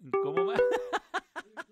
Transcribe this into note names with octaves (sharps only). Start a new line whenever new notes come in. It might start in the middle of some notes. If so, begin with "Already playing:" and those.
G4
G4
B4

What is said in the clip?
¿Cómo más?